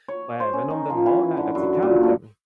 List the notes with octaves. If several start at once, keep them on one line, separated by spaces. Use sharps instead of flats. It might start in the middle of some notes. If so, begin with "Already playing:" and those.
C#5
C5
C#4
D#3
F3
E3
D3
F#2
A#2
A3